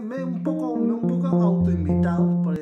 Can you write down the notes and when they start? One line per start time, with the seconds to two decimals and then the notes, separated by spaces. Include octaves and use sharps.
0.17 F3
0.47 D#4
0.75 A#3
1.03 F3
1.32 F3
1.61 F2
1.89 F3
2.19 F3